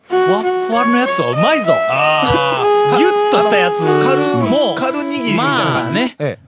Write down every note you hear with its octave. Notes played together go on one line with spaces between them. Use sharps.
F#4
F#4
C#5
C#5
D#5
E5
D#5
B4
G#4
F#4
E4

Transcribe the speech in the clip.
ふわっふわのやつはうまいぞ。ああ。ギュッとしたやつもカル握りみたいなまあ。ね、ええ。